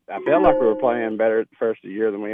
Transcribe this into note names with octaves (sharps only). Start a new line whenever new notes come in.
F#4
F4
D#4
C5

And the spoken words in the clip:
I felt like we were playing better at the first of the year than we